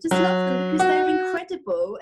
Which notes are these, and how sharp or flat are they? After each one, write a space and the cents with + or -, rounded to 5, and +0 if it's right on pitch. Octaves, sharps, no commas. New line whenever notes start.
F#3 -15
F#4 +5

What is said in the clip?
Just love them because they're incredible.